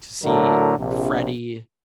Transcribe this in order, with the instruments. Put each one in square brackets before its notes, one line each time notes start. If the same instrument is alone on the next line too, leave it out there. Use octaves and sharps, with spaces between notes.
[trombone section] A2 D3 F#3 A3 A#4
A#1 C3